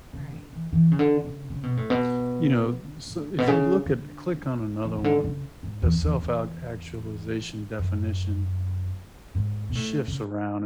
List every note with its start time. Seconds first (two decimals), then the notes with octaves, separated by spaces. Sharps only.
0.13 C#3
0.33 D3
0.53 E3
0.73 E3
0.92 C#3
0.99 D3
1.24 C#3
1.50 C#3
1.63 B2
1.77 A2
1.90 B2
3.08 A2
3.38 B2
3.47 C#3
3.86 D3
4.84 E3
4.97 C#3
5.04 D3
5.24 C#3
5.63 G#2
5.82 E2
6.02 E2
6.22 E2
7.79 F#2
9.35 G#2
9.69 B2
9.75 A2
10.08 C#3